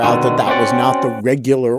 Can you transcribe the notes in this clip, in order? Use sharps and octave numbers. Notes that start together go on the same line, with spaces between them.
B2 D3 D#3
C4 C#4 F#4 D5